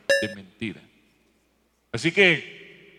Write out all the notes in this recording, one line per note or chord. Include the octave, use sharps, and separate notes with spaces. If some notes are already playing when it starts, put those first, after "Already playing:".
C#5 A6